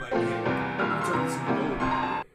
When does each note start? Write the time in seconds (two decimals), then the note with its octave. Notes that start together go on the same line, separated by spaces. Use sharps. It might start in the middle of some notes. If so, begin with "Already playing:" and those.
Already playing: G6
0.11 A#2 F3 A3 C4
0.45 F1 E2 C3 E3 G3
0.79 A#1 A#2 G3 F6
0.90 E6
1.01 C6
1.13 E2 C3 E3 A#5
1.46 D2 C3 G3 A#3 E4
1.80 G1 F2 C3 C6
1.91 A#5
2.03 A5